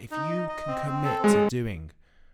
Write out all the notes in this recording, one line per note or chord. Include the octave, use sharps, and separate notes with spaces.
D#4
D#5
D#5
C4
C4
A4
G#3 C#4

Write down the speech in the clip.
if you can commit to doing